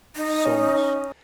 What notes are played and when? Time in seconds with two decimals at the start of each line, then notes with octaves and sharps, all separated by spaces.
0.16 D#4
0.45 C#4